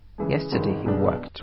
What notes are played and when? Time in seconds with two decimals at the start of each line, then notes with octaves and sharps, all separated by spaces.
0.18 C#3 E3 G#3
0.52 G1 G2 D#3 G#3 C4
0.86 B1 B2 G#3 B3 D4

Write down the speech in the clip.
Yesterday he worked